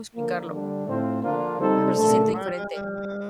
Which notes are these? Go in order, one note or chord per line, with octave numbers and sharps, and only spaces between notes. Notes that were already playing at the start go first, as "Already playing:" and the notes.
D3 F3 A#3
D3 G3 D4
A2 A3 C4 F4 C5
D3 F3 A#3 D4 F4
G3 C4 D#4 A4 C5
A#2 A3 D4 A4